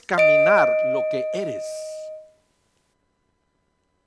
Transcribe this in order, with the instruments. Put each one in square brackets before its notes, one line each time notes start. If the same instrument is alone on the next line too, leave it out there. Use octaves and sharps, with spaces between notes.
[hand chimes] D#5 D7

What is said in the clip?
caminar lo que eres.